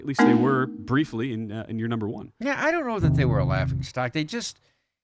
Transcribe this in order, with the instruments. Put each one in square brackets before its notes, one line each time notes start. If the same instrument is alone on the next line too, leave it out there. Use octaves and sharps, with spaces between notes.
[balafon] A3 B3 D4 D#4 A#4
[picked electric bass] G#1 E2 C3 D#3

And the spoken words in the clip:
At least they were briefly in uh, in year number one. Yeah, I don't know that they were a laughing stock. They just,